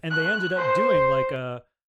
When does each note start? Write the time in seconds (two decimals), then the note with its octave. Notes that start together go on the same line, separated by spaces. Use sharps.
0.11 F#6
0.57 C5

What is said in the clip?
and they ended up doing like a